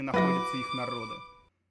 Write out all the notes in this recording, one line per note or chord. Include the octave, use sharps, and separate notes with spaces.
F#3 E4 F#4 B4 D6 A#6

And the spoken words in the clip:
находятся их народы.